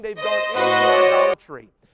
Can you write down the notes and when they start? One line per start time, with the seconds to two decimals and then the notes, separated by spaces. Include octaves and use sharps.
0.18 C5 D#5
0.55 A2 F#4 B4 C5 D#5
0.88 C#5 D5